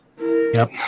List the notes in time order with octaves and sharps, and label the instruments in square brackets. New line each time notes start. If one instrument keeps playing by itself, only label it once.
[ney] E4 [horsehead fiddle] A#4